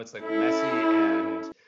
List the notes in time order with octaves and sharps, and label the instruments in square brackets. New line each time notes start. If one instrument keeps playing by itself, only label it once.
[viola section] C#4 E4 A4